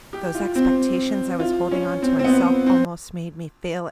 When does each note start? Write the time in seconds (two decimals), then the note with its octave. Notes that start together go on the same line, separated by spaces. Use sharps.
0.13 G4
0.35 F4
0.55 C4
1.40 F4
1.71 C#4
2.02 C4
2.19 C4
2.24 B3
2.66 C4